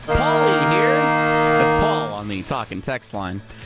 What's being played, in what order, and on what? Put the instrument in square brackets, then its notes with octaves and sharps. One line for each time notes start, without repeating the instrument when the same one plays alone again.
[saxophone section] D#3 A#3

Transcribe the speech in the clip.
Paulie here. That's Paul on the talking text line.